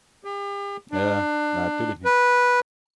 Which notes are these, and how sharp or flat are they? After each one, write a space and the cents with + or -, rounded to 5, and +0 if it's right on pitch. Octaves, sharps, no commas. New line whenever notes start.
G4 +40
D4 +25
B4 -10